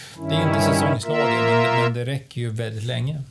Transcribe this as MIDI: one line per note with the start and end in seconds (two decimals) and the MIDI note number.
0.17 0.93 43
0.17 0.93 51
0.17 0.93 61
0.17 0.93 64
1.04 1.87 58
1.04 1.87 65
1.04 1.87 70
1.04 1.87 76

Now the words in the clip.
det är inte säsongslager men, men det räcker ju väldigt länge.